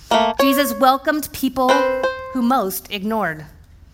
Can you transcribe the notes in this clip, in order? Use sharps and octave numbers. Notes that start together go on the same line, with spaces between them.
A3 A#3
C#5
C4 B4 C5
C5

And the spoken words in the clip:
Jesus welcomed people who most ignored.